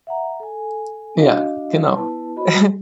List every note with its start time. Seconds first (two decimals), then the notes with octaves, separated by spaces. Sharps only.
0.07 E5 F#5 A#5
0.40 A4 G#5
1.18 D4 F#4 D#5 F5
1.95 B3 E4 B4 A5
2.36 F#4 D#5 B5